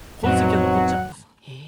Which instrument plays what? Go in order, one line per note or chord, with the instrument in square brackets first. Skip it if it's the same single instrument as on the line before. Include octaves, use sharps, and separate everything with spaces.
[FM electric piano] F2 A2 [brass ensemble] F#3 [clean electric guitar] B3 C4 D#4 [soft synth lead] F#5